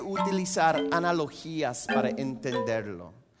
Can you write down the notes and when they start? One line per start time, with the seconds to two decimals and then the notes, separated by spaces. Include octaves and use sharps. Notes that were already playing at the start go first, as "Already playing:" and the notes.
0.16 F#3 D5 A5 A#5 C6
0.75 C#4 A4
1.89 A3 A#3 G#4 C5 F5
2.52 A#4 C5 B5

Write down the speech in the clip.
utilizar analogías para entenderlo.